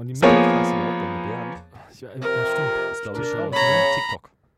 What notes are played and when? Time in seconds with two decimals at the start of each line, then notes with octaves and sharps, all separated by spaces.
0.22 F3 A#3 B3 G#4 C#5
2.21 F2 C3 A#4
3.13 D4 A#4
3.53 C#3 C#5 A#5 B5